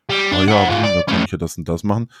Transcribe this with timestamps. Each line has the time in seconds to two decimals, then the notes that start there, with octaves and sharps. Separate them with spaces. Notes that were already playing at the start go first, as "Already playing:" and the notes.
0.10 G3
0.32 D4
0.48 C5 F#5
0.70 G#2 F4
0.84 D5
1.08 A3 C#4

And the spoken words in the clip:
oh ja, hm, da könnte ich ja das und das machen.